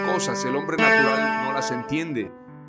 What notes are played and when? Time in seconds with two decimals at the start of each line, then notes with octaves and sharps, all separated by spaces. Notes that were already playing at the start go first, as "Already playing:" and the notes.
Already playing: G3
0.78 A3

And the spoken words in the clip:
cosas, el hombre natural no las entiende.